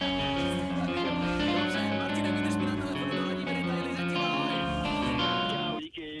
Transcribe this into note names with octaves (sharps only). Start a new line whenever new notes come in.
F#2 C#4
C#3
F3
F#2
F2
F3
F4
F2 D4
F3
G#2 D4
F4
F#3 D4
G#2 C#4
F#3
G#2 D4
F#3
G#2
F#3
F#2
C#3
F#3
F#2
F2 C#4
F3
F2
F3
D2 F4
C#3
F3
D2
C#2 D4
B2
F#3 F4
C#2
D2